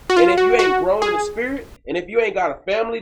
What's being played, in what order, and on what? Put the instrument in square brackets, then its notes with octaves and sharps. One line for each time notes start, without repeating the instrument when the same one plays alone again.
[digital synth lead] F#4
F4
F#4
F#4
G#4